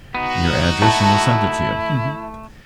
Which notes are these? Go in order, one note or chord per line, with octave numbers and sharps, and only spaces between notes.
B3 D#4 F#4
A3 E4 A5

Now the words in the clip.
your address and we'll send it to you. hmm